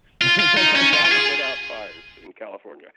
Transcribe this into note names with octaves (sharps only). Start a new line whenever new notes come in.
F4
F4
D#4
C#4
F4
F4
G#4